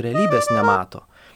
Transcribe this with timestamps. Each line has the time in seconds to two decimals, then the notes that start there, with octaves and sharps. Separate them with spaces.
0.14 D#5
0.30 D5
0.47 D5
0.62 A#4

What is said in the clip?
realybės nemato.